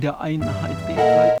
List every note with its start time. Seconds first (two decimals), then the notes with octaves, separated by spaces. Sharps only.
0.39 E2 G2 E5
0.96 A#2 E4 A4 A#4 D#5 F#5